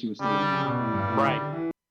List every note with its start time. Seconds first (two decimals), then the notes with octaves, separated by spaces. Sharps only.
0.20 C#3 G3
0.35 D3
0.49 C#3
0.64 B2 G3
0.79 A2
0.94 G2
1.08 A2
1.23 D3
1.38 D3
1.52 E3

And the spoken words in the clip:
he was still around. Right.